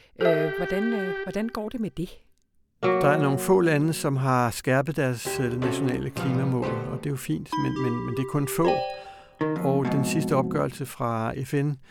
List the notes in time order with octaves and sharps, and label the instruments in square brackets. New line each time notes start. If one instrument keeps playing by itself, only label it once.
[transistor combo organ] G4 [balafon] A4 E5
[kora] F#3 A#3
[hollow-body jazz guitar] D2 G4
C3 C#4 F#4 A4
A#2 F3 G3 B3 F5
D3 A3 B3 G4 C5
[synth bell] D#4 B5
[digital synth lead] G4
[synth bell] C5 D5 G5
[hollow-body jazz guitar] D#3
F2
F2 G#2 B2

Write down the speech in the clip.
Øh, hvordan, øh, hvordan går det med det? Der er nogle få lande, som har skærpet deres øh, nationale klimamål, og det er jo fint, men, men, men det er kun få. Og den sidste opgørelse fra FN